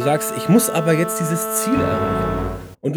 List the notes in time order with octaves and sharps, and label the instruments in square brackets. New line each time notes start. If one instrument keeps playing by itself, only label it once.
[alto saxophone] A3
[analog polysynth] G#1 F#2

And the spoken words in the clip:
sagst, ich muss aber jetzt dieses Ziel erreichen und